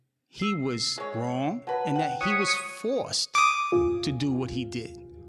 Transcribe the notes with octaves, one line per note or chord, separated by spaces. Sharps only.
E6 C7
G#3 C#5
F#3 B4 F#5 A5
F#5 G5
F3 C#5 D#6 F#6 B6
D6 D#6